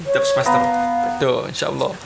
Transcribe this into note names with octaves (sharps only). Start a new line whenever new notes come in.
C#5
B3 F5 A#5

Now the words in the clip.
tiap semester. Betul, insyaallah.